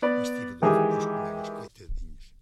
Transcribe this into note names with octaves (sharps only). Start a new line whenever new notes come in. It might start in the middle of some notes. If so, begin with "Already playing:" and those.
B3 D5
D#3 E3 G#3 G4 G#4